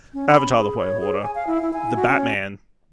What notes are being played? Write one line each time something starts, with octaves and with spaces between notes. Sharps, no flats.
C#4
B5
G#4
C#5
G#4
G#5
F5
E4
E4
G#5
F#4
C#4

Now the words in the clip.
Avatar The Way of Water, The Batman,